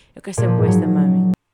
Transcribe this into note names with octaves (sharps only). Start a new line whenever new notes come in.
A#2
F3
G#2
F#3